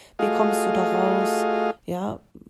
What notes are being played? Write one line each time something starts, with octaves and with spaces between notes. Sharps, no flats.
A3 F4 F#4 G#4 D#5 F5